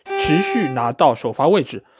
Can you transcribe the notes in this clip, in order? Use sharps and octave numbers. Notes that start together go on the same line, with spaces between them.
G4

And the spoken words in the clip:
持续拿到首发位置。